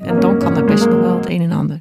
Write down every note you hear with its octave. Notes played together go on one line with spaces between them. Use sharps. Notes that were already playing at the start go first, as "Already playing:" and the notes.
Already playing: G#1 F#3 D#5
A#3
F#3 C#4
G#1 C#4
A#3
F#3 G#3
A#3
F#3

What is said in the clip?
En dan kan er best nog wel het een en ander.